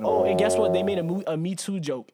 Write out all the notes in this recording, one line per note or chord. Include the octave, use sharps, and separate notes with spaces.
F#2